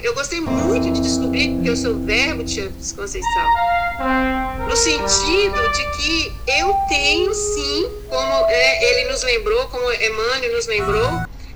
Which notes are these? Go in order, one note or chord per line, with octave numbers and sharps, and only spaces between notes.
F2 E3 A#3 C4
A#5
F5
C4
A#4
G3
D5
G5
G#4
E5
C#5
A1 A#2 F#4 E5
F#5
E2